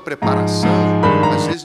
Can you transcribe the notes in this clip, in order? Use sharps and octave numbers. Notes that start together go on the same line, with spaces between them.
G#2 F3 G#3 A#5
G#2 F3 G#3
G2 D#3 G#3 B5
A#5